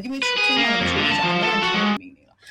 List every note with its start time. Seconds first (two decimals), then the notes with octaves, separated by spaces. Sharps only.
0.23 B4
0.38 G#4
0.57 A#3
0.81 F2
0.96 D3
1.12 A5
1.24 F3
1.43 A4
1.62 F#4
1.74 G#3